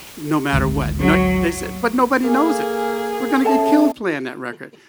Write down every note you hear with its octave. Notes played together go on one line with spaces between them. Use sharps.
G#1 D2
F#3
A#3 G#4 A4 F5 G#5
C#4 A4 C#5 E5 A5